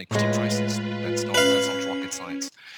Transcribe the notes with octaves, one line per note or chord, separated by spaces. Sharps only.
A2 G#3 F4 B4
C#4 B4 F5